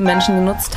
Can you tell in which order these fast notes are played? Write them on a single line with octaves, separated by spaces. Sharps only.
G5 A#5 F5 G#5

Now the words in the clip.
Menschen genutzt